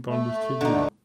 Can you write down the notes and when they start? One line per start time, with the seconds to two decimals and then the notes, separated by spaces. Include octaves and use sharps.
0.09 A3
0.61 D3 D#4
0.73 D2 A3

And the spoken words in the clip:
parles de celui-là.